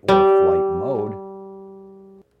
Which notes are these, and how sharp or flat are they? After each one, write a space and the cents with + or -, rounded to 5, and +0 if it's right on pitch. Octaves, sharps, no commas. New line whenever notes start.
G3 -15